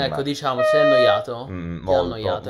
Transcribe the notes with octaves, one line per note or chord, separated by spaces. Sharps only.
D#5